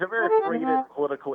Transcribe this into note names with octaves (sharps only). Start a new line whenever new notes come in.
F4
A4
G4
A#3
C4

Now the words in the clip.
a very freighted political